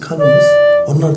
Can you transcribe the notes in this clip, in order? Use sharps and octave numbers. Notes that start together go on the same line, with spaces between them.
D5